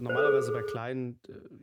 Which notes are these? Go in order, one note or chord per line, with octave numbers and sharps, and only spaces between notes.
C5
A4
G#4